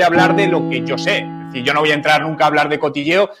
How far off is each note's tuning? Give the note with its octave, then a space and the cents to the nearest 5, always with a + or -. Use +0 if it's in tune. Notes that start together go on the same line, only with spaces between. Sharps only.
E3 +0 C#4 +0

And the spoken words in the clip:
a hablar de lo que yo sé. Yo no voy a entrar nunca a hablar de cotilleo.